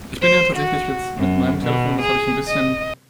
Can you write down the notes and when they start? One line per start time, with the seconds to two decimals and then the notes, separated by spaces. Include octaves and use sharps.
0.22 C5
0.55 F#4
1.17 F#2
1.64 B2
2.01 G#4
2.48 D#5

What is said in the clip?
Ich bin ja tatsächlich jetzt mit meinem Telefon, das habe ich ein bisschen